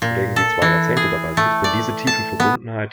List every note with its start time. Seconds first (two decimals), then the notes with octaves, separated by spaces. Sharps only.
0.02 A#2
0.36 A4
0.62 E3
0.97 G#4
1.37 A3
1.64 D5
2.07 A5
2.40 B3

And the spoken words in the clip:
Kollegen, die zwei Jahrzehnte dabei sind. Und diese tiefe Verbundenheit,